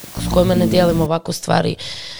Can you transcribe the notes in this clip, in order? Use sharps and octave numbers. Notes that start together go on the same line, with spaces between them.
A#1
A#2
A2
E3
D#1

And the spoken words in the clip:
s kojima ne dijelim ovako stvari